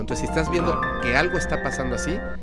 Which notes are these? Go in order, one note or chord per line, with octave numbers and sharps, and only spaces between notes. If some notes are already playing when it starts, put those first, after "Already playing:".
Already playing: D#4
D#3 A5
D#3 F5
C3 C6
D#6
A#3 D6
F3 A6
C4 G6
C4 A6
F3 A6
G4 A#6
F3 A6
F3 F6
C4 A#6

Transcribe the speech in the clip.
Entonces, si estás viendo que algo está pasando así,